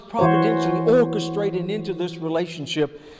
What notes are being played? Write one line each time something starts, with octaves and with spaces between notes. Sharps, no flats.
E3 F#4 C5 C#5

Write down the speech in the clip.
providentially orchestrating into this relationship